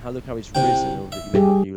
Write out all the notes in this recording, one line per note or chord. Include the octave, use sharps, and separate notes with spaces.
C2 C3 G5
E5
G3 G4 G#4